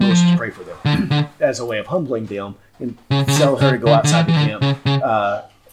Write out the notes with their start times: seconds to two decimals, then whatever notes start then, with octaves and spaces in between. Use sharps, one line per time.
0.01 G3
0.10 F3
0.85 D3
1.11 D3
3.11 C#3
3.28 C#3
3.36 D3
3.61 C#3
3.86 D3
4.04 D3
4.12 E3
4.28 E3
4.36 D3
4.62 C#3
4.86 C#3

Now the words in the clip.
Moses pray for them as a way of humbling them and tell her to go outside the camp uh,